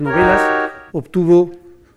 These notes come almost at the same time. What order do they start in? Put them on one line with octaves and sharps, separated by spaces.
A#4 C#5 G4 D#4 F#4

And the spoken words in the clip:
novelas obtuvo